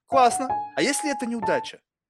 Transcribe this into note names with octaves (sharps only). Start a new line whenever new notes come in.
F5
F#5
G#5
A5